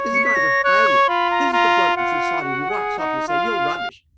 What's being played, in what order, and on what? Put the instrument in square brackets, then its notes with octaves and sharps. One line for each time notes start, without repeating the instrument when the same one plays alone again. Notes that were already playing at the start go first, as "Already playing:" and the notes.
Already playing: [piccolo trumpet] C#5
[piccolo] C#7
B6
A#6
[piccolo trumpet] C#5 [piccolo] F#6
[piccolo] C#6
[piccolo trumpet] F4 [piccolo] B5
[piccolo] A#5
[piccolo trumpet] F4 [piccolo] A#5
[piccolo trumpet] F4 [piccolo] F#5
[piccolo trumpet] F#4
G#4
D#4
[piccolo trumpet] F4 [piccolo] F5